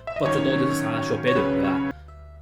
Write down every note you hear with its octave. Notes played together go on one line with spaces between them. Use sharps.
E5
D#5
D#3 F#3 C#4 C#5
C#5
C#3 F#3 C#4 B4
C#5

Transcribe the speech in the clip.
不做到就是啥小板头，对伐？